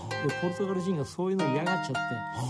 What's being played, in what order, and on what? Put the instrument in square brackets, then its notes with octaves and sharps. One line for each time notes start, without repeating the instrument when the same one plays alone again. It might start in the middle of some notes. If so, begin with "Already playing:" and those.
Already playing: [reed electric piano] D#3 F4
[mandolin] G4 C5
G4 C5
[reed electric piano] D#3 G3 D#4 [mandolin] A#4 D#5
[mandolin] F5 A#5
F5 A#5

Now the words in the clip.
で、ポルトガル人がそういうの嫌がっちゃって、